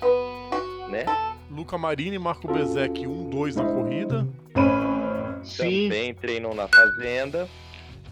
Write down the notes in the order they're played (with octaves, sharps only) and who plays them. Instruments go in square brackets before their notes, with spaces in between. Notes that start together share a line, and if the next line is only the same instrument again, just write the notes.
[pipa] B3
F#4
A4
[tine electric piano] C#4 F4 F#4 A4
G#3 D4 E4 C5 D#5 E5
C3
[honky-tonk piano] A1 C4 C#4 B5 D#7
[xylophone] F#6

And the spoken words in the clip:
Né? Luca Marini e Marco Bezek 1-2 na corrida. Sim, Também treinam na fazenda.